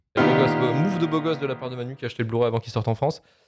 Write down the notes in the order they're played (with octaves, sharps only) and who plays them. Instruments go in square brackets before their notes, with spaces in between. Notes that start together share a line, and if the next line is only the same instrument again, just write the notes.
[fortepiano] A#2 D#3 B3 D#4 F4 G4